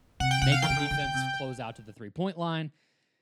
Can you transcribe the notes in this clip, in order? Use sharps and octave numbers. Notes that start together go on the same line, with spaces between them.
C3 F#5
G5
C3 F#5
F5
D#3 G5
C#3
D3
D3
D3
C3